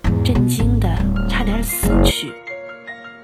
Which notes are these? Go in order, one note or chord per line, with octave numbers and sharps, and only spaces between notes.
E2 G#2
B2
G#1 D3
D1 G3
F#1 G#3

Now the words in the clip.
震惊的差点死去。